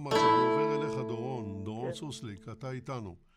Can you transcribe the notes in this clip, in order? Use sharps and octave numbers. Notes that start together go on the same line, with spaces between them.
A3 E4